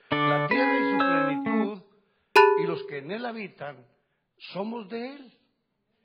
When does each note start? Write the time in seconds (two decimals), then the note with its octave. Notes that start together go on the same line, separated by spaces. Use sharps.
0.12 D3 D4 A4
0.51 C#4 G#4 B4
1.00 C5 C#5 E6
1.46 A3
2.36 G4 G#4 A5 B5 F#6 A6